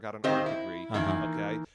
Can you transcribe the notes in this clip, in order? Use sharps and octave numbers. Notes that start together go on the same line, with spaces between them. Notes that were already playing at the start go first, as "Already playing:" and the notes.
D#3 C4 G4 C5 D#5 F5
E4
D#3 E3 A#3